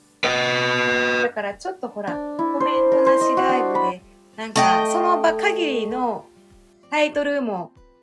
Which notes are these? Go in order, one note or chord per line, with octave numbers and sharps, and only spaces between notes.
B4 D#5
D4
E4
C5
A#4
C5
D#5
F#4
D4
B5
A3 D#5 G5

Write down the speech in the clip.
だからちょっとほら、コメントなしライブで、なんか、その場限りのタイトルも、